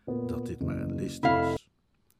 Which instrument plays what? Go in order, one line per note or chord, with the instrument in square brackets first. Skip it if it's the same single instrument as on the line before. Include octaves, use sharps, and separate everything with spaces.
[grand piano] A#2 B3
F#1 E2
[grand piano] F1 [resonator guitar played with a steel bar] E4 F5